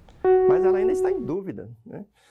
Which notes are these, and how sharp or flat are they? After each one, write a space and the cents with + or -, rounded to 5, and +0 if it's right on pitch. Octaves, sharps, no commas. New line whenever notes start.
F#4 +10